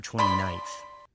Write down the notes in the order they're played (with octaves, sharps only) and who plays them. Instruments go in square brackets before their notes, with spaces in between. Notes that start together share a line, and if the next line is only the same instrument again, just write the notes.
[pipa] D5 B5 C6